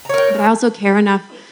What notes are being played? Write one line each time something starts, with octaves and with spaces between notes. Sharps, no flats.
A#4 C#5 G5 A#5